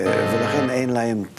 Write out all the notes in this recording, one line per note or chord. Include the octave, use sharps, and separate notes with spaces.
G#2 C3 D#4 A4 D#5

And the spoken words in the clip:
ולכן אין להם